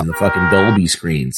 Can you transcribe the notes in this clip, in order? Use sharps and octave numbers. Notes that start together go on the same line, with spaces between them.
C#4 G4 A#4